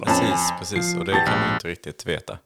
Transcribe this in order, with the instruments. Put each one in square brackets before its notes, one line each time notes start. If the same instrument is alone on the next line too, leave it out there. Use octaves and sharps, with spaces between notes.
[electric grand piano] F2 [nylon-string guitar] C#4 B4 A5
[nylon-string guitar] G#5
[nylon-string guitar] F3 [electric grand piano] C7
[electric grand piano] E2 A5 A6 [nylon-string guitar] B3 G4
[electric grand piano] A#1